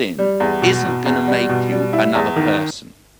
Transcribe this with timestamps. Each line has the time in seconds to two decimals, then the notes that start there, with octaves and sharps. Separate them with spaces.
0.19 G3
0.40 E2
0.62 B2
0.84 B2
1.06 E2
1.27 G3
1.49 B2
1.71 G3
1.93 E4
2.15 E2
2.36 D#3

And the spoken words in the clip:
in, isn't going to make you another person.